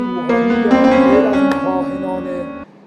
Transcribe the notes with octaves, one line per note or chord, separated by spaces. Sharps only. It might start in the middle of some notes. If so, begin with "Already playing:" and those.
Already playing: B3
A#3
B3
C4
C4
C#4
D4
C#4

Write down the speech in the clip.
روحانی دارن غیر از اون کاهنان